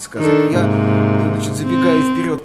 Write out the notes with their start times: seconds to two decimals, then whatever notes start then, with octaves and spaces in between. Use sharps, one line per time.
0.17 D#3 D4 A4
0.57 G#2 C3 A#3
1.63 C4